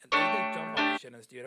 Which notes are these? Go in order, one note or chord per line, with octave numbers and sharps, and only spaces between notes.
A3 D4 G4 C#5
A3 D4 G4